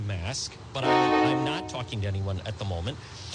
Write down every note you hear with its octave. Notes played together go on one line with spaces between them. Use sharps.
C4 D#4 F#4 A4 D#5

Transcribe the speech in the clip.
mask. But I'm I'm not talking to anyone at the moment.